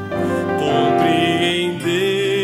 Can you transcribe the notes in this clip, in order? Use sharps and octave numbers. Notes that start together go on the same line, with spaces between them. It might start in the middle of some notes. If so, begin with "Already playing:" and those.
F3 C4 D5
C5
G4
C3 A#3 D4 F4
G4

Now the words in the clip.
Compreender